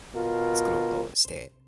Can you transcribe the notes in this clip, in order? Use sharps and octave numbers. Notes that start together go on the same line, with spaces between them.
B2 F4 A#4